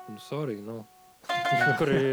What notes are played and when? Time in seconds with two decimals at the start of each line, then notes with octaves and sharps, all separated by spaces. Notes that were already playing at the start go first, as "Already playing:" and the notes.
Already playing: F#4
1.29 F4 F5
1.45 F4 F5
1.60 F#4 F#5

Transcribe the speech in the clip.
Nu, sorry, nu. kur,